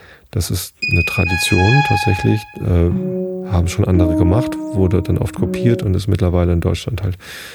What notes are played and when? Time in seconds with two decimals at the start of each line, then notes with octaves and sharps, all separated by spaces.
0.82 D#7
1.27 G#5
2.91 F#3
3.95 D#4
5.38 F#3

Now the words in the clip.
das ist eine Tradition tatsächlich, äh, haben schon andere gemacht, wurde dann oft kopiert und ist mittlerweile in Deutschland halt,